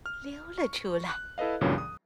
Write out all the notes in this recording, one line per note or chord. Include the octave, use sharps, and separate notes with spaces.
F6
C#6
F#6
E4 A4 B4 D#5 F5
C#2 G2 A#2 C#3 E3 F#3
D#6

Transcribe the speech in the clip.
溜了出来。